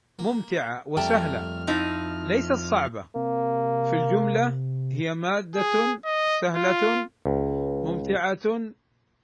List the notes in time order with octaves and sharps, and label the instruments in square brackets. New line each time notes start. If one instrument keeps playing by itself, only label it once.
[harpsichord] A#3
[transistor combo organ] F2 F6 [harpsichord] G3 A3 A#3 [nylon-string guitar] G5 [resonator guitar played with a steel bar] A5
[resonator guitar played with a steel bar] F3 C4 D#4 [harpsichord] E4
[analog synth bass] C3 [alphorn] A#3
[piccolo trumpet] G#4
D#5
F4
[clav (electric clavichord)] C#2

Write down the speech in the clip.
ممتعة وسهلة ليست صعبة. في الجملة هي مادة سهلة ممتعة